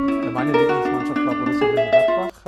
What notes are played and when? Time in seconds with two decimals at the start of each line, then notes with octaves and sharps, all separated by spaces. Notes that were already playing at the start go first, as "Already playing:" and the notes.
Already playing: C#4
0.08 E4
0.22 E4
0.38 D4
0.54 A#4
0.69 F#4
0.85 D4
1.00 D4
1.16 D4
1.31 D4
1.46 D4
1.61 G#4
1.77 E5
1.93 E5
2.08 F4